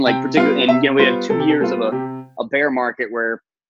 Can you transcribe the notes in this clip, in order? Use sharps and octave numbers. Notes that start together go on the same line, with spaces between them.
C3 G5
G3 B3 F4 F5
C3 E5
G3 B3 F4 C5
C3 A4
G4
A4
G3 B3 F4 A4
C3 G4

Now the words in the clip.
Like particularly, and you know, we had two years of a a bear market where,